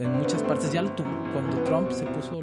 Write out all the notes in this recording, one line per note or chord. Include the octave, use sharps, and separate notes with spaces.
G1 D4
C4
G2 D3 B3
A3
G1 C4
G2 D3
G1
F#2 E3
G1
F#2 E3
B3
C2 C4
B2
C2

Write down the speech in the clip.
en muchas partes. Ya cuando Trump se puso